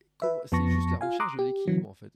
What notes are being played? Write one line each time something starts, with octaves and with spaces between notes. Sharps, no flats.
B4 E5
F2 F3 B3 A5 C#6 A#6
F4 F5 G#5
A#5 C6 D6 D#6 F#6
G4
D3 E3 F#3